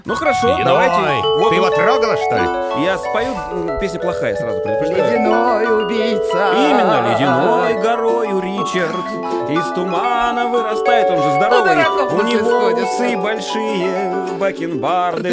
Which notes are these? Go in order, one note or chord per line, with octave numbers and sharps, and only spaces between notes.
C#6 F#6
F#5
C#6 F#6
F#5
A5 D6 F#6
E5
G#5 C#6
A4
E5 G#5 C#6
A4
D5 A5 C#6
A4
E5 G#5
F#5
B5 D6 F#6
C#5
E5 A5 C#6
B4
D5 F#5 B5
D5
A5 D6 F#6
G#4
B4 E5 A5 E6
G#4
B4 D5
B4
D5 G#5
A4
C#5 G#5
B4
D5 A5 E6
F#5
B5 D6 F#6
E5
B5 D6 F#6
G#4
B4 E5
A4
E5 B5 E6
A4
D5 F#5 A5
C#5
G#5 D6
E5
G#5 B5 D6 F#6
A4
E5 G#5 C#6
D5
F#5 B5 E6
D5
G#5 B5 D6
F#5
C#6 E6
E5
A5 C#6
E5
G#5 B5 E6
D5
G#5 D6 F#6
E5
G#5 C#6 E6
F#5
A5 E6
F#5
C#6 F#6
A4
C#5 F#5
C#5
F#5 C#6
F#5
C#6 F#6
E5
B5 D6
D5
A5 C#6 F#6
A4
E5 B5 F#6
B4
F#5 A5
C#5
G#5 D6
D5
G#5 B5
C#5
E5 A5 E6
F#5
B5 D6 F#6